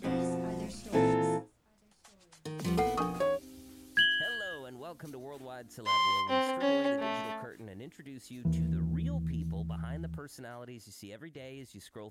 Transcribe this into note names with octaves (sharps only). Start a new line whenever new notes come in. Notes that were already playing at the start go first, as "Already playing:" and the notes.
F2 B2 F3
A#2 E3 C4 F4 A4
D#3
F3 G3 B3
A#2 B3 E4 A4 F#5
F2 B2 D4 A#4 C#6 D#6
E2 C#5
G#6 F#7 G7
C6
C4
C#4
A3
D#2 E3